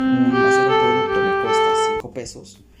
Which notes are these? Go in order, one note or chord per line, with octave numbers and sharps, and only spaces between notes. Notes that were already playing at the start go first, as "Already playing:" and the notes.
Already playing: C4
G4
A4
G4
A4